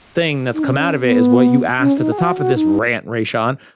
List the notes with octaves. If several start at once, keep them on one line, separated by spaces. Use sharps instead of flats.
D#4
C#4
B3
C#4
D#4
G#4
F#4
F#4
D#4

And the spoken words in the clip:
thing that's come out of it is what you asked at the top of this rant, Raysean,